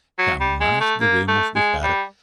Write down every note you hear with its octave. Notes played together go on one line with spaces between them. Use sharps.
F#3
G3
G#3
A3
A#3
A3
G#3
G3